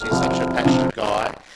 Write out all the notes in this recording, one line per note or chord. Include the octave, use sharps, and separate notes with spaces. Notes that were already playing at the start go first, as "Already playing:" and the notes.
Already playing: F6
C2 C3 F3
C3 F3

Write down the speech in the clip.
he's such a passionate guy.